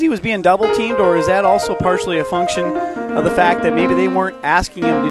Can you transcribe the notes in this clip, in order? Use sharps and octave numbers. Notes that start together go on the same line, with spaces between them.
G#4
A#4
C5
A#4
C5
F5
D#5
A#4
G#4
A#4
C5
F5
D#5
C5
D#4
F4
A#3
A#3
G#3
A#3
G#3
A#3
A#3
A#3
C4
A#3
C4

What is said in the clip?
he was being double teamed, or is that also partially a function of the fact that maybe they weren't asking him to